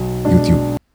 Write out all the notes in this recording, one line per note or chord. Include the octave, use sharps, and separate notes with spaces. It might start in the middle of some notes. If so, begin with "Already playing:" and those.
Already playing: B1
B2 G#3 D4